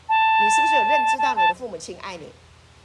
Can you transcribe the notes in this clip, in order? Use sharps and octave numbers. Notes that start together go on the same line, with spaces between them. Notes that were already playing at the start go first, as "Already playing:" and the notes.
A5
A5
A5